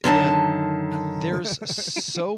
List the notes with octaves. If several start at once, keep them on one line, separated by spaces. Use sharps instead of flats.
F#2 D3 D#3 A5